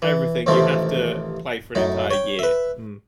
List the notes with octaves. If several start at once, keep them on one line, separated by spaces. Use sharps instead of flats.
E3
A1 D#2 C3 F3 A3 D#4
F#2 A2 D#4
C#5 G5
B4 E5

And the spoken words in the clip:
everything, you have to play for an entire year Hmm.